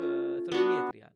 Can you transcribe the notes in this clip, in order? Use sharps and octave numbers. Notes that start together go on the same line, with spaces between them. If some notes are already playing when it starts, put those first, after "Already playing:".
Already playing: A3 C#4 F4
B3 D4 F#4